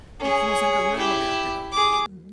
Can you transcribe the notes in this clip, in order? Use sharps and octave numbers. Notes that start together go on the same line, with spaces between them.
C#4 G#4
E4 G4
G#4 D6